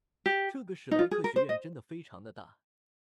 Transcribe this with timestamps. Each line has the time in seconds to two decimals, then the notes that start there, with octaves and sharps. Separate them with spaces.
0.26 G4
0.91 D#4
0.99 F4
1.11 G#4
1.24 A#4
1.36 C5
1.49 D#5